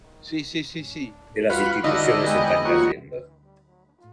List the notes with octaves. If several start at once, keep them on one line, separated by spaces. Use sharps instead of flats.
F4 F#4 B4
D3 D#4 E4 F#4 D#5
G#3 B3 G4
A#3 F4 F#4 C#5